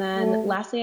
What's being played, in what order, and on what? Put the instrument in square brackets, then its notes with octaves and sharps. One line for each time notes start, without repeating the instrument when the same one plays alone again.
[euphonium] A3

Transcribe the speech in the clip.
then lastly,